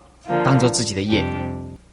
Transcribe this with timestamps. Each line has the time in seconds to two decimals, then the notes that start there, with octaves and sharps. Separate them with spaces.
0.27 D3 F3 A#3 F4
1.09 F2 C3 G3 D4 G4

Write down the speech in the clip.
当做自己的业。